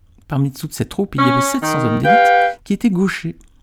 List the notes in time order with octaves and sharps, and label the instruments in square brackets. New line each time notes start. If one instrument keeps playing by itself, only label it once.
[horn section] C#4
D#3
[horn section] G4 B4 G5 [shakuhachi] F5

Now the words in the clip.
Parmi toute cette troupe, il y avait 700 hommes d'élite qui étaient gauchers.